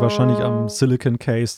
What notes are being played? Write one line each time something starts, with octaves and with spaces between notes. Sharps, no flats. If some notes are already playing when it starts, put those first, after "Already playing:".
Already playing: G#3